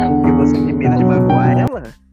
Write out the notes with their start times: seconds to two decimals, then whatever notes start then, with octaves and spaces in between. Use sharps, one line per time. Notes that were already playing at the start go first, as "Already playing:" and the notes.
Already playing: E2 F#5
0.08 D3
0.24 E2
0.39 D3
0.54 E2
0.69 E2
0.84 B2 F#5
0.99 F#3
1.15 B2
1.30 B2 G5
1.45 B2